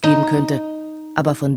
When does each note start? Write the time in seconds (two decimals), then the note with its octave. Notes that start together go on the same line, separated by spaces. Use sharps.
0.04 D#4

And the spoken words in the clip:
geben könnte, aber von